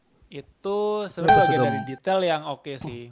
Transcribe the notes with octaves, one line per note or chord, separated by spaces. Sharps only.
G5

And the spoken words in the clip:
Itu sebenarnya bagian dari detail yang oke sih.